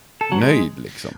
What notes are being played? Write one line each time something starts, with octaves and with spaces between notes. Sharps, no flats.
A4
F#3
G#3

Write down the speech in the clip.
nöjd liksom?